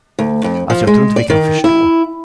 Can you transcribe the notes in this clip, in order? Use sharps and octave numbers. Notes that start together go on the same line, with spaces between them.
D2
F2
F3
G#3
D5
D#3
E4